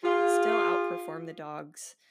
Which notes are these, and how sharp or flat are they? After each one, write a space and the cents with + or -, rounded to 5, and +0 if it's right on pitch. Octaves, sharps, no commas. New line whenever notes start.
F4 +5 G#4 -40